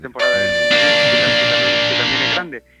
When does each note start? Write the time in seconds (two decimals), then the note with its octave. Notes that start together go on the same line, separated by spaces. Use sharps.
0.19 D5
0.71 A#3 D4